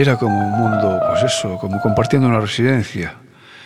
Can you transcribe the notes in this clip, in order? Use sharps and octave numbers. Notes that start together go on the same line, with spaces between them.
F#5
G5
F#5
F5
F5
E5
E5
D#5
E5
F5
E5
F5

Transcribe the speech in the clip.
era como un mundo, pues eso, como compartiendo una residencia.